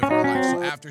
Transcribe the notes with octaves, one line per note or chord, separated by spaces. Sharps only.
C#4
F#3 D#4
C#4
C4
F3